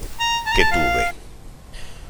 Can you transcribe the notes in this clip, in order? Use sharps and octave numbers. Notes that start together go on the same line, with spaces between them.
A#5
A5
A#5
A5
F5